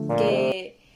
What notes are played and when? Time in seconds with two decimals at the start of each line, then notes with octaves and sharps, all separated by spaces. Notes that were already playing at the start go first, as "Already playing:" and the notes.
Already playing: D3 F3 A3
0.09 A#2
0.31 C3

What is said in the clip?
que